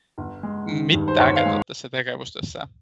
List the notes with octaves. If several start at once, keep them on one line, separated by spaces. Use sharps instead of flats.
G1
G#3
D#3
G2
C5
G1 C#5
F5
G#3